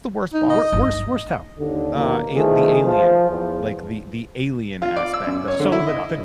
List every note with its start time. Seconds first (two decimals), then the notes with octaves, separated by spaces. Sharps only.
0.34 D#4
0.50 D#5
0.72 G1
1.59 D#2 D3
1.94 A#1 D#2 B2 A#3
2.34 E2 D#3 F3 A3 G#4
2.86 F3
3.30 E2
4.82 F4
4.96 D5
5.13 E6
5.27 F#2
5.48 C#5
5.60 D3
5.72 E4
5.87 D#5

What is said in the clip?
the worst boss worst worst how? Uh a, the alien like the the alien aspect of so the Dr. the,